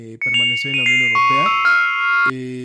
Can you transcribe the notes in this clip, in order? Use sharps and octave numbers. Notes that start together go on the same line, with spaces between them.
C#7
F7
D#7
C7
C#6
E6
F6